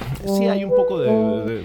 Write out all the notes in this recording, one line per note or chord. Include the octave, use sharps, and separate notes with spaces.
G3
B4
A3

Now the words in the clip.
sí hay un poco de, de-